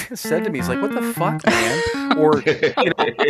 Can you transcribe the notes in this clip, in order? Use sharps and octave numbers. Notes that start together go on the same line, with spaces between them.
A3
F2
C#4
A#3
D#3
F4
A#4
C#4